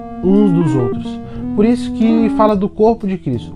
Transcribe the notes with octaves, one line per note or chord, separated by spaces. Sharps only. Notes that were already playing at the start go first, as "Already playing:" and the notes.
Already playing: A#3
C#4
E4
D#4
G4
A#3
A#3
B3
D#4
C#4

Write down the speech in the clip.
uns dos outros. Por isso que fala do corpo de Cristo.